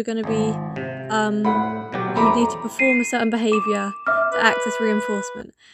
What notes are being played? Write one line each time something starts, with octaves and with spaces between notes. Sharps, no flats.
G#1 F3
C3
A2 F#5 B5
B2 F#3 G4
E2 A3 C4 A#5 B5 D6
C7 D#7
D6 E7
E5 D6 F6
B4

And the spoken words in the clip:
were going to be um, you would need to perform a certain behaviour to access reinforcement.